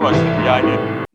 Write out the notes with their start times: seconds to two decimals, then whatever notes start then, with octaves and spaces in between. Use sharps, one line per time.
0.01 G#2
0.11 C2 A2 C3 E3
0.38 G#2
0.63 A2